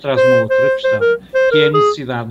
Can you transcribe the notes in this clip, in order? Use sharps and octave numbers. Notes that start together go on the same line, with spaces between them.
C5
C5
C5
A#4
C5
A#4
G#4